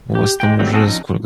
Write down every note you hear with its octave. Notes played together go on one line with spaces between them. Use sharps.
G4
G#3 G5
D#3 F#3 G3 A3 C4
B3 C4 F#4 G#4 A4
F3 C#4 D#4